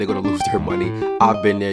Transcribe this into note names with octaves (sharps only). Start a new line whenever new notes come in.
C4
D4
G5
D#2
F4
A2
G4
G#3
D#5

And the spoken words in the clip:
they're gonna lose their money. I've been there.